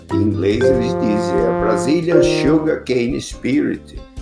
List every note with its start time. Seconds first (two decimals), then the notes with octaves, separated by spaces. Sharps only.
0.11 G2 E4
0.61 F3 G4 C5
2.12 D#3 F4 C5 D5